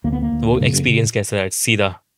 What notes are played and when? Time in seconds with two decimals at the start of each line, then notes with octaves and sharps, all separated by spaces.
0.04 D2 A#3
0.13 B3
0.22 A#3
0.32 D2
0.60 C#3
0.88 C#3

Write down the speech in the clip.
तो वो एक्सपीरियंस कैसा है सीधा।